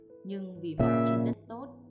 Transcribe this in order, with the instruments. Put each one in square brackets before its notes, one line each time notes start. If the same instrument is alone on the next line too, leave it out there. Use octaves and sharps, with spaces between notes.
[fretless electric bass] A#2 C#3 [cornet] E5